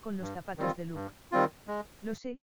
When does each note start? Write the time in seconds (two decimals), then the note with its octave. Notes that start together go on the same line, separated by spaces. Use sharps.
0.21 G2
0.58 D#3 G3 C4 F4
0.94 G2
1.32 D#3 G3 C4 F4
1.68 G#3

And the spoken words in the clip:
con los zapatos de Luke. Lo sé,